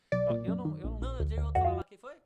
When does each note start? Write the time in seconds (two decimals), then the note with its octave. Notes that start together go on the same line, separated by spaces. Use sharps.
0.12 B1 D5
0.30 A#2
0.48 F#2
0.65 D#3
0.84 A#1
1.01 A#1
1.19 D2
1.37 D2
1.55 F2 F#4
1.64 F4